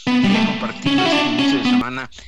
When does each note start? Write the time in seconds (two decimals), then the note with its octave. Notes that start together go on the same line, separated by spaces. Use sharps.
0.07 B3
0.24 G3
0.34 A3
0.87 C#4
0.98 F#4
1.05 E4
1.12 D4
1.39 C#4
1.65 B3